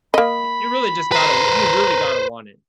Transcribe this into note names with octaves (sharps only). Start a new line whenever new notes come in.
A#3 D#5 B5
B4 C5 A#5